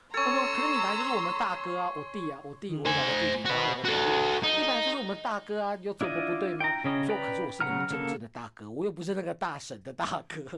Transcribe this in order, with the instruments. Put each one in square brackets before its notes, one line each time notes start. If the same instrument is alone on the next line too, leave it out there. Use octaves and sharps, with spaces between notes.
[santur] C#4 A4 [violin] A#5 E6 [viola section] C6 [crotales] C#6 G#6
[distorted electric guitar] C5 G#5
F#4 B4
F#4 A4
D#4
[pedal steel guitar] D4 E4 F4 D5 D#5
G5 A#5
C#3 C#4 D#5
B4 D5 G5 A#5 B5
C#3 F#3 F#5 A#5 F6
C#3 A#3 A4